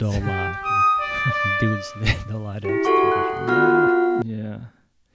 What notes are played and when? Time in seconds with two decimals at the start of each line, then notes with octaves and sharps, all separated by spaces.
0.23 G4
0.65 D#6
1.00 D5
1.32 D5
2.65 E4 G4
2.85 F#4 A4 F#5 C#6
3.12 F#6
3.47 B3 F4 F#4 F#5 F6